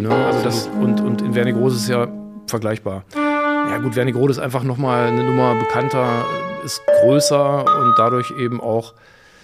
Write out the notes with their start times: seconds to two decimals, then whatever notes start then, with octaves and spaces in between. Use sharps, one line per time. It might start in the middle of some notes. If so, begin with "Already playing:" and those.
0.10 D#3 C4 G#4
0.72 G#3
3.16 D4
4.85 A4
6.03 C#5
6.88 D5
7.67 D#6